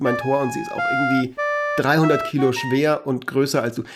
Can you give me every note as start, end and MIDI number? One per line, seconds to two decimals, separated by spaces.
0.05 0.20 74
0.21 0.77 80
0.78 1.20 77
1.38 1.78 74
2.03 2.28 76
2.38 2.49 66
2.56 2.76 82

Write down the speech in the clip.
mein Tor und sie ist auch irgendwie 300 Kilo schwer und größer als du.